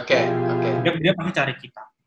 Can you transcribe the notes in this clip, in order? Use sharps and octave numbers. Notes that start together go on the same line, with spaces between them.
B2 F3 E4 F4 G4 G#4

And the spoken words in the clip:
Oke. Oke. Dia, dia pasti cari kita.